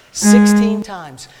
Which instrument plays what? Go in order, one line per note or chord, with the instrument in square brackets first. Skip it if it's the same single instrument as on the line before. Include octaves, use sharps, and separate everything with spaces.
[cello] G#3